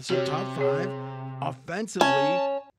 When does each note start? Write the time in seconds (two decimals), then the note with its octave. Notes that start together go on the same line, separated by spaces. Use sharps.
0.10 C3 F#4 G4 C#5
0.58 G#4 C#5
2.01 C#4 A5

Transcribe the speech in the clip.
So top five. Offensively,